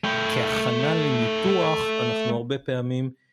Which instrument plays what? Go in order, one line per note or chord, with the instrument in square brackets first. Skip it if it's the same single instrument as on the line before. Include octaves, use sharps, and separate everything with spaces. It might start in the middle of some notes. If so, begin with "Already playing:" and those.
[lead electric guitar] A3 G5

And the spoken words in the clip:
כהכנה לניתוח אנחנו הרבה פעמים